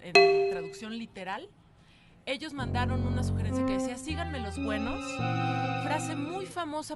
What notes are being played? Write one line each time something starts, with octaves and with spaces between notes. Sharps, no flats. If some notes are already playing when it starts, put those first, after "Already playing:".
G4 F5
F#1
C4
E2 G4
C4 C#4 D#6 E6
A#2 E3 F#5 G5